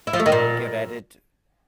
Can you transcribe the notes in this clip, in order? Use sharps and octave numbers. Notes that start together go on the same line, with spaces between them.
E4
F3
A3
D#3
A#2